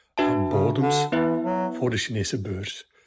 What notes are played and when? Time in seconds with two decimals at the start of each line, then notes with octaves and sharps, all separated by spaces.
0.18 D4 F#4 B4 E5 A5
0.49 C#3
0.81 D3
1.12 E3 B3 E4 B4 E5
1.44 F#3